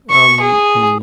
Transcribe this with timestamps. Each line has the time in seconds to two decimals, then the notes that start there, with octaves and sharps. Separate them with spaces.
0.10 C#6
0.41 G#4